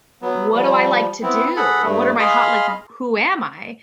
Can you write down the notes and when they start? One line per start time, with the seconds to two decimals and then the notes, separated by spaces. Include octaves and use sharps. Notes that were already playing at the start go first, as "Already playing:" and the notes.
0.22 F#3 B3
0.53 F3 G3
1.22 B3 C4 E4
1.56 G#4 A4 F#5 B5
1.83 G2 A3
2.19 G#4 D#5 F5 B5 C6 F6